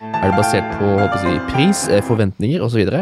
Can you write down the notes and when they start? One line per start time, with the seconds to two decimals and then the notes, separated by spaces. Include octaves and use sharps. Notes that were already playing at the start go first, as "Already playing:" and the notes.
Already playing: A2 A5
0.14 E3 A5
0.23 G5
0.32 F5
0.41 A2 G5
0.70 E3
0.98 F2 F5
1.12 D5
1.25 C3 E3 C5
1.54 F2 G5
1.82 C3 E3